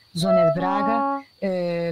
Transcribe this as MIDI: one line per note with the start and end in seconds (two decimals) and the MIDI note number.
0.23 0.50 76
0.56 1.16 61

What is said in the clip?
zona de Braga,